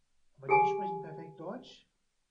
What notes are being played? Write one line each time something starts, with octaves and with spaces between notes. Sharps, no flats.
G4 G#4 G#5